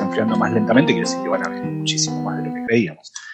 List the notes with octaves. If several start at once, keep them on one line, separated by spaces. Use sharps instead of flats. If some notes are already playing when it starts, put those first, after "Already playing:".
Already playing: F3 C4 C5
F3 B3 B4
A#3 C4 A#4
C4 C5
G3
B3 B4
D#3
B3